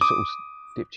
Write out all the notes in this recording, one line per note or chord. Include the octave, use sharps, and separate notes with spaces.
D6 D#6